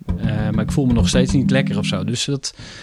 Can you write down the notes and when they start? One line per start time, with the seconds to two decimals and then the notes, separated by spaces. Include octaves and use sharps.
0.09 F2
0.23 F2 C#3 F3 A#3
0.39 F2
0.54 F#2
0.68 F2
0.90 E2
0.98 F2
1.13 F#2
1.29 G2
1.43 D#3 G3 C4